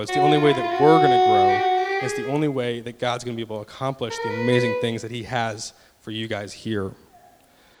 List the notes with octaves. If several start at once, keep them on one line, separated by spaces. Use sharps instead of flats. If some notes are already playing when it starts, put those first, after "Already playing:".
F#4
F4
E4
F4
F4
F#4
G4
F#4
G4
G#4
A#4
B4
B4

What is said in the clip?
It's the only way that we're going to grow. And it's the only way that God's going to be able to accomplish the amazing things that He has for you guys here.